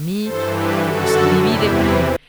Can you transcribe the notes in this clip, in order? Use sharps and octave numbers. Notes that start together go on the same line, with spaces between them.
G2 E3 A4 C5
G4 B4
F#2 D3 F#4 A4
E2 C3 E3 E4 G4
C4 E4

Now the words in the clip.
mí, que nos divide un,